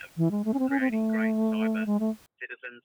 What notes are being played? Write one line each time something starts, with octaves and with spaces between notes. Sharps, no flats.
E3
G#3
A3
C#4
C4
C#4
C4
A3
G#3
A3